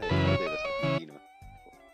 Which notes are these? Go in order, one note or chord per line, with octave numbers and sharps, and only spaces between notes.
A4
F#2 C#3 E3 B4
C#5
D#5
C#5
C#3 E3